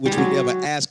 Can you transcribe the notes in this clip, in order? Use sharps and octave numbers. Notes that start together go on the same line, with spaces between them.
G3
G#3
F#3